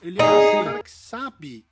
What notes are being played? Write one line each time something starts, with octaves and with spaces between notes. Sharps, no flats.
D#4 G#4